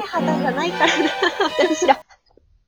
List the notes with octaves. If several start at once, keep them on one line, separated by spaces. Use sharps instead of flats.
F3 F#3 A#3 C4 C#4
B4 D5 G5 A5
D#5 B5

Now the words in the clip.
肌じゃないからな、私ら。